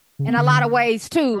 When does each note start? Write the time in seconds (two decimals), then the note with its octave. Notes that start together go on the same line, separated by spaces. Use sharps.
0.19 C#3
0.28 B3
0.37 D3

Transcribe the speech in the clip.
in a lot of ways too.